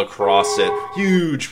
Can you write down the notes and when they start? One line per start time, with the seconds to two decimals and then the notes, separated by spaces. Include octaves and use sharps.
0.21 G#4 G5 B5 C#6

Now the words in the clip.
across it, huge